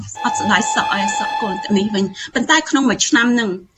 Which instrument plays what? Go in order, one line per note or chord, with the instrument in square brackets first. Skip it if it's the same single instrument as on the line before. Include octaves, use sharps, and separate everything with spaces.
[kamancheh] G#5 A5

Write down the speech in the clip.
អត់ស្ដាយសក់អីសក់កូននេះវិញប៉ុន្តែក្នុងមួយឆ្នាំនឹង